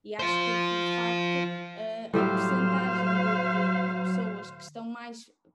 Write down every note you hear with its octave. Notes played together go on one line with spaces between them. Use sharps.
F4 C5
A2 F#3 G3 C5 E5 F5